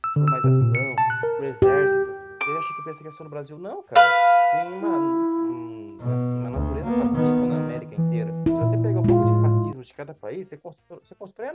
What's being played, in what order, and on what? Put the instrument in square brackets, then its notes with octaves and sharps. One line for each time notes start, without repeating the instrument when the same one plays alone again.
[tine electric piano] E6
D3
E6
C3
A#2
C#7
A5
F#6
A#4
[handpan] G4
[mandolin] D6
B4 F5
[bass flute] E4
[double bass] B2
D2
A#3 B3
D#3 B3
D#3
[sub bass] E3
[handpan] E4
[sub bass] A#2
[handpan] G#3 F4
[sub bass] A2